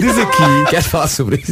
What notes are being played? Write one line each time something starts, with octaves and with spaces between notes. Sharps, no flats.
C5
C#5
B5
G4
C5